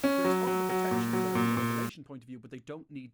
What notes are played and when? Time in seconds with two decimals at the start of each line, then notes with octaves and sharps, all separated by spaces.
0.04 C#4
0.24 F#3
0.47 F#3
0.69 F#3
0.91 A#2
1.13 F#3
1.35 A#2
1.57 A#2